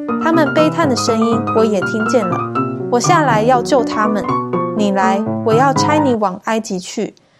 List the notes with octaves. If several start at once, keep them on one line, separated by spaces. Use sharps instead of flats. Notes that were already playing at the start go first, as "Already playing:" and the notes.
Already playing: D4
A#3 D#6
E6
C3 D#6
F6
E3 E6
G#2
D#6
A3 E6
D6
G#2 D#6
D#6
G3 E6
A#2 F6
F6
A#3 E6
E6
A#2 D6
D#6
C3 E6
F#3
D#3 D6
E2
F#3
D4
C#6
B3 D6
C6
B2 C#6
F3 C#6
C4
A3 D#6
A2
D#3 E6
G#2 B5
A#5
A5
A#5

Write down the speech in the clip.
他们悲叹的声音，我也听见了。我下来要救他们。你来，我要差你往埃及去。